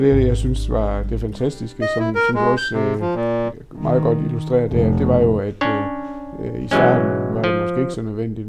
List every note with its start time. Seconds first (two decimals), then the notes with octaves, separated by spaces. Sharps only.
0.12 G#1
1.82 D#5
1.99 E4
2.15 A#4
2.34 G#3
2.57 G6
2.73 C3
3.00 F3
3.15 A#2
3.78 D#3
4.71 F1
5.61 C#4 D4 C#5
6.71 B2 E3 F#3 G#3 C#4
7.44 F3